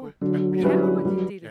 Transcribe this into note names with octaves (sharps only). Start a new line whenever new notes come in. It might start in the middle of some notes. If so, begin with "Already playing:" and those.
D3 F#3
G3 C#4 E4 B4
F#3 G3